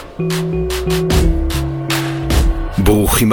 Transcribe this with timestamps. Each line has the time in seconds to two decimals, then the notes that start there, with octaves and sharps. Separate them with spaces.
0.19 E3 F#4
0.53 B1 F#4
0.87 E3 F#4
1.21 C#2 E4
1.54 C#3 E4
1.89 C#3 E4
2.23 B1